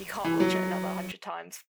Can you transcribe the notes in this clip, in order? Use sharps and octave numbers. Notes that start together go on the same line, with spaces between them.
E3
F#3